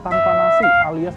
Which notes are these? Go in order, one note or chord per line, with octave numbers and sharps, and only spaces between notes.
E5
F5